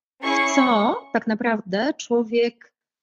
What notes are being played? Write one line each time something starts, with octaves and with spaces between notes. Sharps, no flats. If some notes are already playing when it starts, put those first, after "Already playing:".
C#4 E4 G#4 C#6